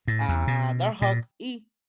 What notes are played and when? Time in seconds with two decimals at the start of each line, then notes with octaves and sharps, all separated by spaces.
0.08 A2
0.29 E2
0.47 B2
1.02 A#2